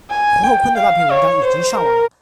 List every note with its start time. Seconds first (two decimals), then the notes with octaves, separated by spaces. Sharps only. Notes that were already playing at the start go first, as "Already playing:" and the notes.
0.11 G#5
0.44 G5
0.78 F5
1.11 C#5
1.44 C5
1.78 A#4